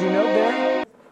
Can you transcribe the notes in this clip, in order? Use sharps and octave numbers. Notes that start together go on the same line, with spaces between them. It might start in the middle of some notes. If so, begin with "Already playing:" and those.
Already playing: C4 D#4 F#4
F5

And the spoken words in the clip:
you note there?